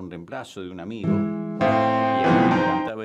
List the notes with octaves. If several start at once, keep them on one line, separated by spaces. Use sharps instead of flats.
E3 G#3
A2 C4 C5 E5 F5
B1 C#3 E3 F3 B3 B4
D#4 C5 G5 A#5